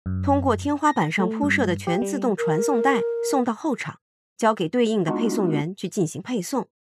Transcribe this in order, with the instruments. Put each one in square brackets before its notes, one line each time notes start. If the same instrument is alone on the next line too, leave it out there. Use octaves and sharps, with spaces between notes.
[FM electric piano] F#2
A#6
A3
G2
G4
G3
[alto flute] A#4
[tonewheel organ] G#3 B3 D4 D#4 F4 F#4